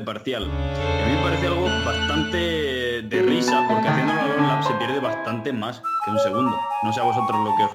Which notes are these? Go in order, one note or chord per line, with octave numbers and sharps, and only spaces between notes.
D2 C#3 C#4 D4
E2 A4 C5
A3 F#6
F#3
B2
A5
A3
D#3
G#5
C#4
D3
C5
G#5
E4
E6
G#5
C#5
D6
A#5
G#5
G5
C#6
A#5
A5